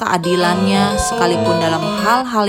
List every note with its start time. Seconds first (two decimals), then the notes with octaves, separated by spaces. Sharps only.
0.24 C5
0.41 G#3
0.53 G2
0.74 D3
0.91 C5
1.12 A#3
1.33 A2
1.46 B4
1.61 F4
1.82 G#3
1.98 C#5